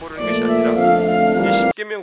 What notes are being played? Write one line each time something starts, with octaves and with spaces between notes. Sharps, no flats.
A#2 F3 A3 D5
E5
F2 D3 A3 F5
F5
F2 E3 G3 A#3 F5